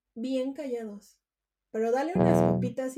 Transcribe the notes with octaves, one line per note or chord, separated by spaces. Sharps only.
E2 B2 F#3